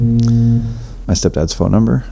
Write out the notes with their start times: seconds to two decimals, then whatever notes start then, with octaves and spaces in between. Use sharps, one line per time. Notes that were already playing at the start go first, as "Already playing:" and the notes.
Already playing: A#2